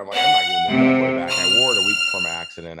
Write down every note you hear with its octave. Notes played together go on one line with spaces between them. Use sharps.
F#5
C3
F6